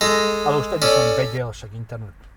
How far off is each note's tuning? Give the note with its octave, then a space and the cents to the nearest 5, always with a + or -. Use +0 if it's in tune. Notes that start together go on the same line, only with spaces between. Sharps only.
G#3 +0 A4 +0 A#5 -35
C#4 +0 A4 +0 D5 +20